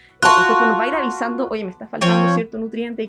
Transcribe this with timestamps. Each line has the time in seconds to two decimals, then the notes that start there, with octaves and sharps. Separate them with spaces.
0.22 F4 F#4 A5 C6 F#6
2.01 F3 C4 C#4 C#5